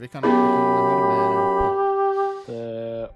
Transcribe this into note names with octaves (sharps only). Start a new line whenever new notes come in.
F#2 B3 E4 G4 G#4 B5